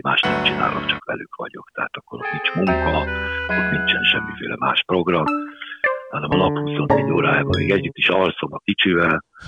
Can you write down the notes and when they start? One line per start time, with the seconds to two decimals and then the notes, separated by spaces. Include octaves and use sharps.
0.23 G1 D2 F#3 B4 E5 F#5
2.21 G#4 A4 G5 G#5
2.43 C4
2.67 D#2 G3 F#4 C5 G5 A#5
3.07 B4
3.49 F#3 E4 G#4 B4 F#5
4.13 A2
5.26 D4 E6
5.84 C5 D5
6.32 D3
6.90 A2 C#3 D4 A#5
7.49 F#2 G#6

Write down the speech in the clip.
más nem csinálok, csak velük vagyok. Tehát akkor ott nincs munka, ott nincsen semmiféle más program, hanem a nap 24 órájában még együtt is alszom a kicsivel,